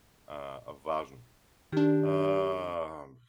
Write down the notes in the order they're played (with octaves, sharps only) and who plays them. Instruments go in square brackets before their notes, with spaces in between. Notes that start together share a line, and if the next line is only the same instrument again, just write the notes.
[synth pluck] D#3 D4 [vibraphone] G4